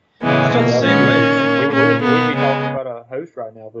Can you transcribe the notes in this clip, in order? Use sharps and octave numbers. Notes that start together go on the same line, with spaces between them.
C#3 E3 G#3 B3
B2 A#3
A#2 G#3 B3 C#4
D#3 A#3
A#2 A#3
A#2 A#3 C#4
B2 A#3 B3
C#3 G#3 B3